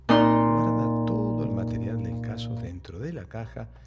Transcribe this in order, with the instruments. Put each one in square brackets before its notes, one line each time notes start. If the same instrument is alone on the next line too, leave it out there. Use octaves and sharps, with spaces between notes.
[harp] A#2 D#4 C6